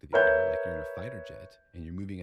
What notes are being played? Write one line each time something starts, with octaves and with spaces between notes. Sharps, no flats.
A#4 B4 C#5 E5 G6